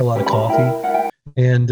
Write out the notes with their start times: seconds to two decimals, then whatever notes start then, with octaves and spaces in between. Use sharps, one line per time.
0.16 C#4 G4 B4
0.26 B5
0.33 A#5
0.49 E4 A#4 G5
0.83 E4 A#4 F#5
0.94 G5